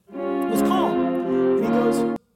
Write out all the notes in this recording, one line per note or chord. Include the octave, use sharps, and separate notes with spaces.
G3 C#4 F4
F3 G#3 C#4
F3 C4
F3 C4 G4
D#3 A#3 C#4 F4